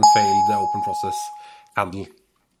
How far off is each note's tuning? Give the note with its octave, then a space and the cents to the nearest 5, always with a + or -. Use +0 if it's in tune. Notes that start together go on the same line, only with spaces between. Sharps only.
G#5 +15